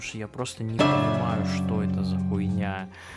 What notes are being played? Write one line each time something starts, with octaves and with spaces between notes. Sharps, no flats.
F#2 C#3 D4 E5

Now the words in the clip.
что я просто не понимаю, что это за хуйня.